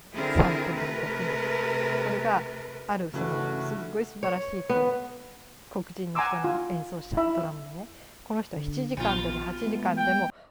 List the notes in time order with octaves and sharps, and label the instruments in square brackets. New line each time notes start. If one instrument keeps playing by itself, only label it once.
[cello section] D3 C4 E4 F4 G#4 A#4
C3 A3 A#4 B4
[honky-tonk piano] G2 E3 [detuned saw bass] C#3 [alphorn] A3 [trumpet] F#4
[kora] C#5
B3
[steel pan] F#5 G#5 A#5 C6 D6 E6
F4
E4 E5 B5
[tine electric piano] D3
[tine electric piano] A#1 B3 [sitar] B2 F4
[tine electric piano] G#3 A3 B3
[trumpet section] G5